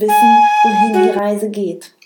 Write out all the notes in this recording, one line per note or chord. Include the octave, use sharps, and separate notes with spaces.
G#5
F#4